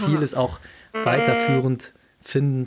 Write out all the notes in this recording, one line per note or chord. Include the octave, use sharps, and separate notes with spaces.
A3
F3
A#3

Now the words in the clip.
vieles auch weiterführend finden.